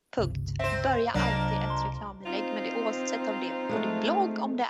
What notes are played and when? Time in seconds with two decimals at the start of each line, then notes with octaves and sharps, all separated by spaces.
0.18 G1 C#2 C3
0.59 C4 C5 E5
1.14 C2 F2 F#3 A#3 D4
1.70 C6
2.26 C4 D#4 F4 C5
3.69 G#3 A3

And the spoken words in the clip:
Punkt. Börja alltid ett reklaminlägg med det oavsett om det är på din blogg, om det